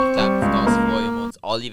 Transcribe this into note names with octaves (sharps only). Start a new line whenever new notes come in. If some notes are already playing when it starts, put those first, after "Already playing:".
Already playing: C4 C#6
G3
C#2
A#3